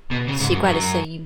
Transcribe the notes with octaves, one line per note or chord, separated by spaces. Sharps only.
B2
C#3
G#2
F#2
F#2